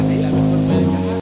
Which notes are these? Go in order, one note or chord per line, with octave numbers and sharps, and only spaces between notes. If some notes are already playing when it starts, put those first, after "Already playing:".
Already playing: G#1
G#1
F#2